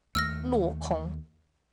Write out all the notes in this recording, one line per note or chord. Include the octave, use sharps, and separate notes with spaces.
D#2 A3 E6 F6 A#6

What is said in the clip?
落空。